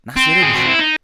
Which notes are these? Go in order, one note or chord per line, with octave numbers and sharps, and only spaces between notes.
C4
G#4
F#4
E4
D#4